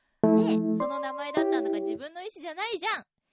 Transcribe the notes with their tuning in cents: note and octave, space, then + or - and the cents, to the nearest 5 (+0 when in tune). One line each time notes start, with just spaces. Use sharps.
F3 +0 A3 -15 E4 -25
D5 +0 C6 +0
E4 +0 G4 +0 C#5 +5